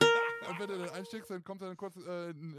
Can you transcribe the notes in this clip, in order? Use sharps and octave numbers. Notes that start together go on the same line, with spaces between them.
A#4